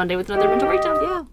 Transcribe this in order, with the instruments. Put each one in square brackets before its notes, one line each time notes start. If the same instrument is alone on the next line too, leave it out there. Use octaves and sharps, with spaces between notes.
[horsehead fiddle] G4 [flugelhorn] D#5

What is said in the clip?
Monday with another mental breakdown. Yeah.